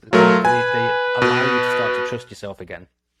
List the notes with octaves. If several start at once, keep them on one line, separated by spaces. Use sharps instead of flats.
F#3 A3 F4 A#4
B4 G#5
B2